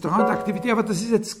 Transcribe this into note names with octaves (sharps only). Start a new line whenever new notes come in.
G#4 B4 C#5 F#5 B5